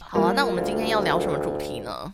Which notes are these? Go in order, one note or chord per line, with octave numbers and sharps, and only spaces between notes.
G3 A#3 F4
D2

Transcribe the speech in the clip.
好啊，那我们今天要聊什么主题呢？